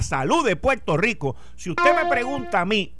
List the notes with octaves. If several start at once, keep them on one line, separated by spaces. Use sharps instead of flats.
F4